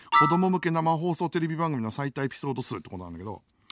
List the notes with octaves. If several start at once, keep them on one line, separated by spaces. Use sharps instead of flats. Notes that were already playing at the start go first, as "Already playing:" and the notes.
A#5 D6 E6 B6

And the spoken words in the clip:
子供向け生放送テレビ番組の最多エピソード数ってことなんだけど、